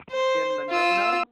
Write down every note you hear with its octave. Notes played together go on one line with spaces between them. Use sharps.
C5
F4 E6